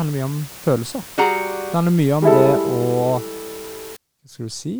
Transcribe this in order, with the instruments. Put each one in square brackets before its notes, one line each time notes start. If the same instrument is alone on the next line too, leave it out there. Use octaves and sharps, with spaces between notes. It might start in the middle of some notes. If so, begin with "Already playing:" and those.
[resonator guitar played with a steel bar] G3 F#4 G#4 F#5 A#5
[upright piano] G3 G#3 E4 A4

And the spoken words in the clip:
handler mye om følelser. Det handler mye om det å Hva skal du si?